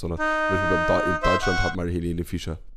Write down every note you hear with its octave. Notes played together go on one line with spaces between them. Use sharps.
D#4
C5 E5
F#5 C#6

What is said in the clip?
sondern zum Beispiel in Deutschland hat mal Helene Fischer